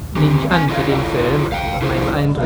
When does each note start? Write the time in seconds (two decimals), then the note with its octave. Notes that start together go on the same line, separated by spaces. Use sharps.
0.16 D#3 C4 G4
0.51 C4 G#5
0.69 E4 F4 A4 C#5 D#5 F5
1.52 F5 G5
1.82 E4 F4 G#4 C5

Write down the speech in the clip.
nehme ich an, für den Film, also nach meinem Eindruck.